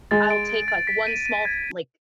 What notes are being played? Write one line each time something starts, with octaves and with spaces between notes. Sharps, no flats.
G#3 A6
D7
D7
A6
B6
D#7
D#7
G#6